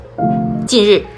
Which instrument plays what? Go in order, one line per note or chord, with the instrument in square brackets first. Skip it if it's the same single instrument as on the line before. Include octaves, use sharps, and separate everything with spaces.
[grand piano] D2 C3 F3 A3 F5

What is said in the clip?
近日。